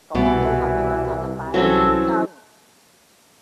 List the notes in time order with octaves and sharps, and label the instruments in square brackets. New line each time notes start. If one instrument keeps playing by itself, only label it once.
[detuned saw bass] C2 [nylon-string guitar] B2 D5 [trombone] E3
[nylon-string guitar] E3 [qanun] F#3 C4 C#4 [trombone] A4